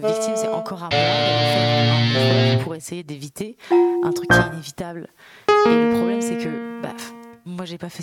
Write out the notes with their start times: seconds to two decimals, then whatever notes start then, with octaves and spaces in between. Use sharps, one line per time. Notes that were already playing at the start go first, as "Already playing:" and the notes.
0.03 A3
0.92 A#2 D3
2.14 C3
3.71 F4 F#5 A#5
4.29 A#1 F3 G6
5.48 G#4
5.65 A#3